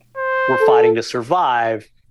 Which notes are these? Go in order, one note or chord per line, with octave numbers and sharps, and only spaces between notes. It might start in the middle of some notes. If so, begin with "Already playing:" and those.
C5
A4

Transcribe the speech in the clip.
were fighting to survive,